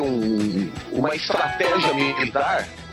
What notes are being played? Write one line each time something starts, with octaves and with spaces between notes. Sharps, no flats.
F#4 G#4
E4 F4 A#5 B5
D#5 A5 B5
F4 A#4 C6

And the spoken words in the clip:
um, uma estratégia militar